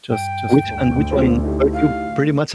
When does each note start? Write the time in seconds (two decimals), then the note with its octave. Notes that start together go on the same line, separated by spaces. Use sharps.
0.10 G2 G5
0.64 D2
1.11 G#3 F4 C5
1.44 D#4 E4 G4
1.74 F5